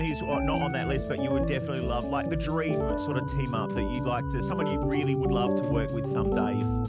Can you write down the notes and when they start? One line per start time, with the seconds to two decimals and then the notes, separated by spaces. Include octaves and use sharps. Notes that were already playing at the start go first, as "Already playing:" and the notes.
Already playing: A5
0.11 A3
0.32 C#4 G5
0.54 E3 G5
0.61 F#5
0.76 E3
0.90 D5
0.97 A3
1.18 C#4 D5
1.31 C#5
1.40 E3 D5
1.62 E3
1.83 A3
2.04 C#4
2.26 E3
2.48 E3
2.68 A3 G4
2.80 A4
2.89 D4 B4
3.11 C#3
3.32 C#3
3.54 G3
3.75 D4
3.97 C#3
4.18 C#3
4.40 G3
4.61 D4 A4
4.82 C#3 G4
4.94 F#4
5.03 C#3 G4
5.25 G3 F#4
5.46 D4 C#5
5.68 C#3
5.75 C#5
5.90 C#3
6.04 G4
6.11 G3
6.25 G4
6.32 B3 A4
6.53 A2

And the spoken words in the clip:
who's uh, not on that list, but you would definitely love, like the dream sort of team up that you'd like to, someone you really would love to work with someday, if